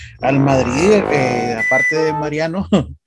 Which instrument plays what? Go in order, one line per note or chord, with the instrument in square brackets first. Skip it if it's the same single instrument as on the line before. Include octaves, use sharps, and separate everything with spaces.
[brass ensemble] G#1
[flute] F#5
B6
[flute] D#4 [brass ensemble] A4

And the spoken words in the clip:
al Madrid, eh, aparte de Mariano,